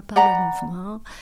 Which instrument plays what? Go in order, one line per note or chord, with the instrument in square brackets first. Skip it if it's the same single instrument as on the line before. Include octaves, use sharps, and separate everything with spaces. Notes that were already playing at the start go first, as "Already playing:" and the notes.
[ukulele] D5 F#5 A#5 B5